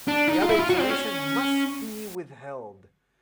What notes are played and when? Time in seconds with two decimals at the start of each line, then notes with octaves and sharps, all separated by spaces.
0.08 D4
0.28 D#4
0.42 F4
0.49 E4
0.59 F4
0.70 F#4
0.80 C4
0.89 C#4